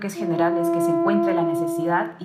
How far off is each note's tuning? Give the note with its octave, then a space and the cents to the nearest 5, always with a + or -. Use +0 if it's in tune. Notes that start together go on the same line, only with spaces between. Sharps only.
E4 +40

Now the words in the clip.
que es general es que se encuentre la necesidad y